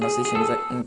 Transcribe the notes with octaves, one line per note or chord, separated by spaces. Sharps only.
G#4
G#4
A4